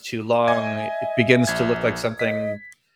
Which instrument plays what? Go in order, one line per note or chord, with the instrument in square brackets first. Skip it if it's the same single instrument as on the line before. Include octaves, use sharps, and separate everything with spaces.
[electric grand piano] D#5 G#5 G#6 [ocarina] E5
[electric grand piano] A#1 G#6
[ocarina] D#5 [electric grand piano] B6